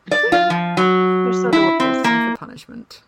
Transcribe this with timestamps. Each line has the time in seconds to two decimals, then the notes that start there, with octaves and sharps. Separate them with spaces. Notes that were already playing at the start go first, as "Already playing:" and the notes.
0.11 D5
0.32 F4
0.50 F3
0.77 F#3
1.53 E4
1.80 C4
2.04 A#3